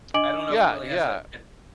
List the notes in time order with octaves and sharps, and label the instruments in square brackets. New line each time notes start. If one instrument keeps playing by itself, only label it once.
[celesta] D4 D#5 G#5 D6 D7 F#7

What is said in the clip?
I don't know. Yeah, if it really has yeah. a-